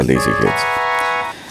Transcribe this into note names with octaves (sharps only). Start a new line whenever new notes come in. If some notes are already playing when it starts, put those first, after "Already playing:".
G#4 C#5 D5
B4 E5 F#5 G#5 A#5 C#6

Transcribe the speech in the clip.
lese ich jetzt.